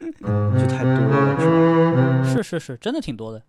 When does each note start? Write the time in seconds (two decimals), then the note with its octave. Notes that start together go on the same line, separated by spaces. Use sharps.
0.24 G#2
0.52 C3
0.81 C3
1.10 C#3
1.38 E3
1.95 C3